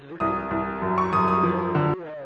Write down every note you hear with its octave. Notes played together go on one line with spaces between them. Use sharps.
C2 D#6
C2
F#2
C#6
F#2 D#6
D#6
F3
D3